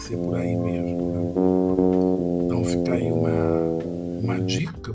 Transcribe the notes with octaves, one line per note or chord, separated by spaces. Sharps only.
F2
F#2
F#2
F2
E2
F2
F#2